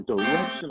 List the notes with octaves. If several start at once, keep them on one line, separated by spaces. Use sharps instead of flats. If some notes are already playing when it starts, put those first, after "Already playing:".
A3 C4 G4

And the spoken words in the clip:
direction